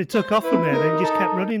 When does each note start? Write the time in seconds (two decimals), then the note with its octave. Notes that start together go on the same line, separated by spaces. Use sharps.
0.13 C5
0.43 E4 B4
0.73 D#4 A#4
1.03 D#4 A4